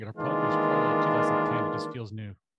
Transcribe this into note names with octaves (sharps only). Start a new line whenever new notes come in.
D#3 E3 G#3 A#3 D4 F4